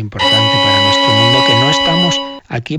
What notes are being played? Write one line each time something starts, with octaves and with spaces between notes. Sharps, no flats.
C#4 B5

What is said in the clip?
importante para nuestro mundo, que no estamos aquí